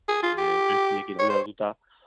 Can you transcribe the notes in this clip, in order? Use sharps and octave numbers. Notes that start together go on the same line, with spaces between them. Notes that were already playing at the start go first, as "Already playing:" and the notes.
G#4
F4
G4
C#5
C5